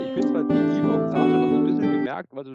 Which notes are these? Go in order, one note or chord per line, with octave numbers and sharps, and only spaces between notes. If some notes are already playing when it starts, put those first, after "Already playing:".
Already playing: C4
B3 D4 G4
E3 A3 C4 D4 G4
E3 A3 C4 G4
E3 B3 D4 F#4 A4
E3 B3 D4 A4
G3 D4 G4 A4